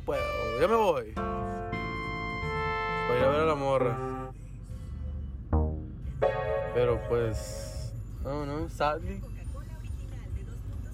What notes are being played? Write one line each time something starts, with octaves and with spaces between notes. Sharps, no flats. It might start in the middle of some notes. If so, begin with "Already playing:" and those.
D5
F3 G3 A3
A1 G#2 B2 C6
D#2 D3 A4
E3
F2 C#3 A#3 C#4 D5
C3
D#2
A4 C5 C#5 D#5 F#5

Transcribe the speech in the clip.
puedo, ya me voy. Para ir a ver a la morra. Pero pues, no, no, sadly.